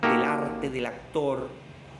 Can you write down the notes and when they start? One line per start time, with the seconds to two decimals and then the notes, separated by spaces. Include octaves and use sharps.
0.03 A#3 D#4 F#4 G4 A4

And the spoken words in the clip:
arte del actor,